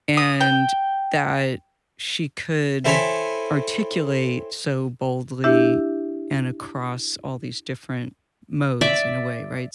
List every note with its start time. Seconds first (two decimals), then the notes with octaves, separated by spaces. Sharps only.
0.17 D#6
0.41 G5
2.85 C4 E4 A4 C#5 G#5 B5
5.44 D4 E4 G4 E5
8.81 D5 E5